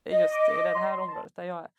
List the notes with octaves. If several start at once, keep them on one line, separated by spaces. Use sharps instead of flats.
D#5
D6
C6
A5